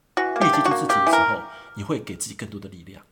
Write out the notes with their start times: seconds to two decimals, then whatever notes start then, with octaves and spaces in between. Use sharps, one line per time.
0.17 E3 F#4
0.36 A#3
0.41 G4
0.53 D4
0.65 F#4
0.71 A#3
0.89 A#3 G4
1.07 E3
1.13 A#4